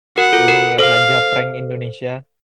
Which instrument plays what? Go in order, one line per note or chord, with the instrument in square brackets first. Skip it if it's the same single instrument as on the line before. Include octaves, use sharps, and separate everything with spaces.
[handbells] F#4 A#4 [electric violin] F#5
[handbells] F4 A4
F#4 A#4
[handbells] A4 C5 [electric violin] F5